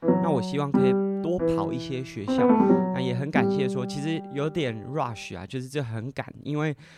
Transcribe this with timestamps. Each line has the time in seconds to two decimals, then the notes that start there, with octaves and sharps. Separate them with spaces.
0.02 E3
0.08 F#3
0.74 G3
1.39 E3
2.28 C4
2.38 B3
2.49 A3
2.60 G3
2.70 F#3
3.35 G3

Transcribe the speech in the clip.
那我希望可以多跑一些学校。那也很感谢说，其实有点 rush 啊，就是这很赶，因为